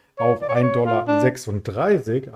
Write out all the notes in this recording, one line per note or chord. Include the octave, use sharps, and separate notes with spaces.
C#5
D5
C#5
D5
C#5
F4
D4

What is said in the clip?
auf 1,36 Dollar.